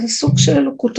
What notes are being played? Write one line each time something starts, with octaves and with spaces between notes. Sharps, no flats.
C3 D#3 F#3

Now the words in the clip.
זה סוג של אלוקות